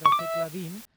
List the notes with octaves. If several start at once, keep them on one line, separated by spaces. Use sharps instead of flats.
C#6
D6
E5